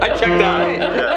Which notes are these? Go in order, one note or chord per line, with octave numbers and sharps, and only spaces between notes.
F3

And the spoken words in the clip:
I checked out.